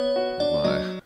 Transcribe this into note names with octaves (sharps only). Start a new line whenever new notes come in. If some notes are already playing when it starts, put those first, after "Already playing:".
Already playing: B3 C#5
F#4
D4 D5
F#3 D#5